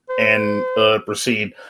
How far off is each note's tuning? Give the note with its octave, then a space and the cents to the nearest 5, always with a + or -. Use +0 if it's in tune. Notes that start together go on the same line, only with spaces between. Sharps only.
C5 -35